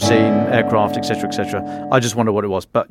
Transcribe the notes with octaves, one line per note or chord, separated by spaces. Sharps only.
G#2 D3 B3 C#4 E4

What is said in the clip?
seen, aircraft, etc., etc. I just wonder what it was. But